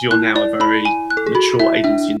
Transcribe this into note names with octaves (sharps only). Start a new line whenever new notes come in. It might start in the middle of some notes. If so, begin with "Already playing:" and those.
Already playing: G#5
E4 F#6
E4 D5
E4 B5
G#5
F#6
A4
G#4
F#4 B5
E4 E5
D4 E5